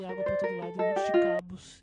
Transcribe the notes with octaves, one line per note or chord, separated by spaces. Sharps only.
A#4
D5
C5
A#4
A4
A4 D#5
G4 D5
D#5
F4